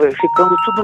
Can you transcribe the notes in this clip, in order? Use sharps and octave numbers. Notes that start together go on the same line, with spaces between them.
A#5
E6
F7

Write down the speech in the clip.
é, ficando tudo